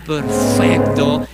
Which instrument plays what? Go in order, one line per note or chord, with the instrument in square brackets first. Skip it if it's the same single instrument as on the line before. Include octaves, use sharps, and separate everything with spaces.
[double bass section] G#2 C#3 G#3 A3 B3 C4